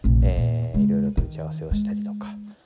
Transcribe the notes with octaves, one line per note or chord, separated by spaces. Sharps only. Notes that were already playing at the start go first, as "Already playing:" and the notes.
F1 A#1
A#2
C#3 G#3
D#3
G#3